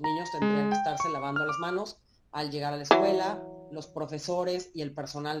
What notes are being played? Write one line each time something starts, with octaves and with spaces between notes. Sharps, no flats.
A#5
G#3
G5
C#6
F6
D6
E3 F#3